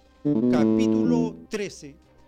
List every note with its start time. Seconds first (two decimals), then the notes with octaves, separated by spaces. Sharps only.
0.25 D3
0.35 A2
0.42 B2
0.58 A2
1.06 E2